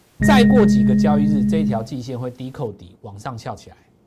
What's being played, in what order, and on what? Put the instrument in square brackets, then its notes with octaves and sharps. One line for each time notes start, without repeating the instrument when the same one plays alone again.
[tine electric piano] G1 C3 G#3 A#6